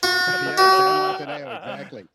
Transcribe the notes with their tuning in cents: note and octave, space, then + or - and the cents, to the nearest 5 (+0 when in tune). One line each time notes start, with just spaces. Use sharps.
F#4 -35
F#4 +45